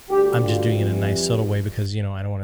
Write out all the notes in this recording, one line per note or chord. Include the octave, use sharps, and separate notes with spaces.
D2 D3 G3 G4
F4
F2 E3 G3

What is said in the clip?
I'm just doing it in a nice subtle way because you know I don't want